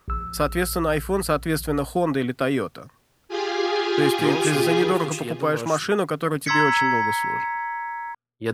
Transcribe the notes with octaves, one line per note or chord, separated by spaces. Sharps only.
A#1 E6
F4 G4 G#4 G#5
A#5 C6 E6 G#6 B6 C#7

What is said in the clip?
Соответственно, iPhone, соответственно, Honda или Toyota. То есть ну, ты, общем, ты за недорого случае, покупаешь думаю, машину, что... которая тебе очень долго служит. Я